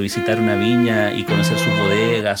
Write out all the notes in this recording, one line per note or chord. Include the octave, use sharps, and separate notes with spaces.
F4
E3 C5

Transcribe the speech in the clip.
visitar una viña y conocer sus bodegas,